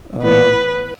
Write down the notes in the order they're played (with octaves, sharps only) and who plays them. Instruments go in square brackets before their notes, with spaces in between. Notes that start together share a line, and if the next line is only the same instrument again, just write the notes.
[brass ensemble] A2 E3 B3 [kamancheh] B4